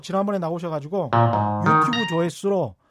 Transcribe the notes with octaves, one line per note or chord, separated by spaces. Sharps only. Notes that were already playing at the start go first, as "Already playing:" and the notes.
A#2
G#2
D#3
A#5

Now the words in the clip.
지난번에 나오셔가지고 유튜브 조회수로